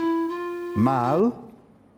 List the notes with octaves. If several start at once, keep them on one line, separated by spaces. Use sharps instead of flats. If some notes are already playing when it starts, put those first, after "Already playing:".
Already playing: E4
F4
F4